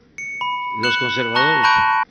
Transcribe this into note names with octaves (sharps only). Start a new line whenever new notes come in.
C#7
B5
F#6 C#7 E7 F#7
A5 A#5 C#6 F#6 A#6
A5 B5 C#6 F#6 G6 D7